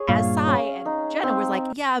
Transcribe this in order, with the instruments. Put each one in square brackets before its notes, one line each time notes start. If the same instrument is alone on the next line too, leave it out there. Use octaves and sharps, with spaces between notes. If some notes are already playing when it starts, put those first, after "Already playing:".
Already playing: [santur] G#4 C#5
[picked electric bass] G2 A#2 [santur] F5
[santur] C#4
D#4
C4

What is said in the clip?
as Sai and Jenna was like, "Yeah,